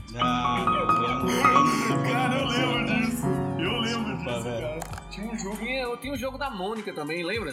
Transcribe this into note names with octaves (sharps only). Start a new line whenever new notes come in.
E2 D#6
C#6
B2 F#3
D#6
E2 D#6
B2 F#3
D#6
E2 C#6
C#3 E3
E2
C#3 E3
E2
C#3 F#3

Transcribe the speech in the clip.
Ah, não, eu não, eu não, vou Cara, eu lembrar disso aí, lembro tá? disso. Eu lembro Desculpa, disso, velho. cara. Tinha um jogo. Tinha, eu tinha o jogo da Mônica também, lembra?